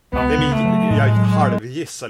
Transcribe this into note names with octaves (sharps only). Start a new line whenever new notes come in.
C#2 B3
C#3
A3
F#3
A2 G#3
F#3
B3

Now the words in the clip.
Ja. Det är min, jag halvgissar